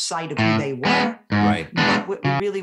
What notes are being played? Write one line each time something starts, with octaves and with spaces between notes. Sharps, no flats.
A2
G#3 B3
G#2
G#3 B3 D4
C#3